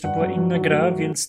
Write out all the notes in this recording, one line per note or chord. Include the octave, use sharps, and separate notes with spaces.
G2 F#5
F#3
F#3
F#3
A3
A3